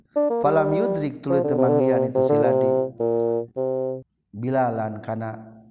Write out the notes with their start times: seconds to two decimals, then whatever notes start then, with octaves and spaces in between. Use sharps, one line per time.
0.16 D4
0.30 A#3
0.44 G3
1.30 F3
1.44 D3
1.58 C3
1.69 D3
1.81 C3
2.15 C3
2.29 D3
2.44 C3
3.00 A#2
3.57 C3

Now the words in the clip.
Falam yudrik tuluy temanggihan itu siladi bilalan karena